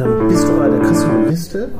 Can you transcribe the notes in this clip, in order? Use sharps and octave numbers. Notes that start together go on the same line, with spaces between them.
A3
A2
D4
A2
A3
A2
D4
A2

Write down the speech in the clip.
dann bist du aber, da kriegst du eine Liste